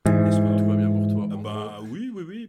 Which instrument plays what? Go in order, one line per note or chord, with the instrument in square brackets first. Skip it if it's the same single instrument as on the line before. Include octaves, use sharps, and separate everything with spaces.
[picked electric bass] G#2 E3